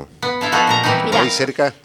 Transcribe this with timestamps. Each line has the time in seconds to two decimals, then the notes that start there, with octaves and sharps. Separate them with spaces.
0.22 B3
0.41 E4 F4 A4
0.52 F3 B3 D#4 F4 F#4 A4
0.67 A#2 A#4 A#5
0.83 E3 G3 B3 C4 D#4
1.12 A#4 F5 A#5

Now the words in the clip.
¿O por Mirá, ahí cerca?